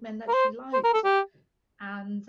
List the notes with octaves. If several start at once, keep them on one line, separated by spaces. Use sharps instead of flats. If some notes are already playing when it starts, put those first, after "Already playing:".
A#4
C5
C5
A#4
A4
G4